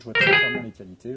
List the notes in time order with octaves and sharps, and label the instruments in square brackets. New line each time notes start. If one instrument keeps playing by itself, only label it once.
[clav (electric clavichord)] A#4
C5
G4
G#4